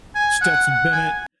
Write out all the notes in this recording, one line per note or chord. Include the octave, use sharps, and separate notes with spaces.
G#5
F#5
F#5
G#5